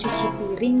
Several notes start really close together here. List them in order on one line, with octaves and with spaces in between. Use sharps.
C#3 A#3 E4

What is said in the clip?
cuci piring